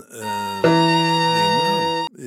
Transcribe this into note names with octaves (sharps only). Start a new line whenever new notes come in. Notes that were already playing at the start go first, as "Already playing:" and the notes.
A#5
E3 A#5